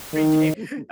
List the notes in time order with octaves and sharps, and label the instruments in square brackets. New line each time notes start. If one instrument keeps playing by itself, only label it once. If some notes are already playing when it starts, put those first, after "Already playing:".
[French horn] D#3